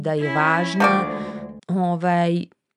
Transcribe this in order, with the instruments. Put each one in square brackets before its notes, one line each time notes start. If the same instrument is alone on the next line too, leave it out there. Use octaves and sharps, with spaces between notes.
[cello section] C#4 E4
[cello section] D2 E3 G#3 [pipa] F3 F#4 D5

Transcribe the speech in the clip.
da je važna, ovaj,